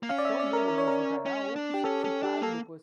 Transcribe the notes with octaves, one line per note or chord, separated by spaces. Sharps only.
A#3
C#4 F5
D5
E5
D5
A#4
A#4
C#5
A#4
C#4
D4
G4
C#4 A4
C#4 A4
D4 G4
A#3 A4